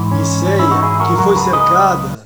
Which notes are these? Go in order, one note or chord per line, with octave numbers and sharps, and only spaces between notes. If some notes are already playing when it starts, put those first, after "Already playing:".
Already playing: G#2 E3
C#4
C#4
C#4 E4
D#4 F#4
E4 G#4
F#4 A#4
C#2 B2 F#3 F#4 A#4
G#4 B4
B4 D#5